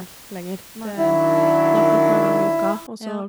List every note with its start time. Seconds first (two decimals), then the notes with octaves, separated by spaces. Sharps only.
0.97 D#3 F#3 D4 E4